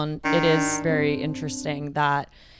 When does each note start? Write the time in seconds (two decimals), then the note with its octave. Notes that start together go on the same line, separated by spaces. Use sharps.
0.24 D#3 D4
0.57 D4
0.89 C4